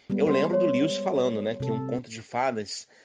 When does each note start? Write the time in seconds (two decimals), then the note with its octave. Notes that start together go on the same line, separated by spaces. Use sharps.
0.10 G3 G#3 B3
0.27 C5
0.53 C#5
1.60 C3 A4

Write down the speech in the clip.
Eu lembro do Lewis falando né, que um conto de fadas